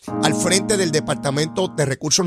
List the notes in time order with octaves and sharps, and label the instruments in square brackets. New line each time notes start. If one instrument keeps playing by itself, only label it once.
[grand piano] A#2 G#3 D#4